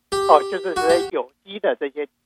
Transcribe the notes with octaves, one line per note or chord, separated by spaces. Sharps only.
G4
F#4
G4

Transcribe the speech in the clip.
哦，就是这些有机的这些